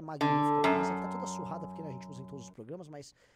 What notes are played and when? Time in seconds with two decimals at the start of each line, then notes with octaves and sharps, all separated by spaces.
0.21 D3
0.64 F#2